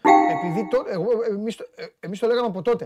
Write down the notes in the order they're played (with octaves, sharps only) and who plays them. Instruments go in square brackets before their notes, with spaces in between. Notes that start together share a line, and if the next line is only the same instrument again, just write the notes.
[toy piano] D#4 E4 G4 F5 G5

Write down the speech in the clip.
επειδή το, εγώ, εμείς, το- ε, εμείς το λέγαμε από τότε,